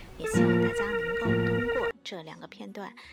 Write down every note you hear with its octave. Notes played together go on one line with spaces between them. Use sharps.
A4
A2 F3 A#3 F4 A#4
A2 F3 A#3 F4